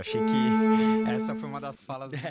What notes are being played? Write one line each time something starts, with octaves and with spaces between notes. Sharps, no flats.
A3 A4